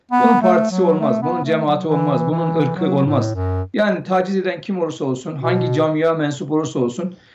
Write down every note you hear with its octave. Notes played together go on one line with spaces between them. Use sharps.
B3
A3
F#3
A3
B3
A3
F#3
E3
E3
F#3
A2
F#2
B2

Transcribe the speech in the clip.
bunun partisi olmaz, bunun cemaati olmaz, bunun ırkı olmaz. Yani taciz eden kim olursa olsun, hangi camia mensup olursa olsun,